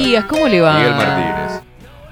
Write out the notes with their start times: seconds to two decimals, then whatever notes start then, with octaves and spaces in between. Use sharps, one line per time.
0.04 G3
0.33 C5 D#5
1.00 F#3 G#3 A3